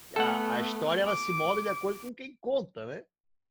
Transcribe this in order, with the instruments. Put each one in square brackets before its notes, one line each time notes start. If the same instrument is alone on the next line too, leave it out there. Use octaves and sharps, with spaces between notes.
[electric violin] A3 B3 [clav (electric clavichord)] A4 F#5
[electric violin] D6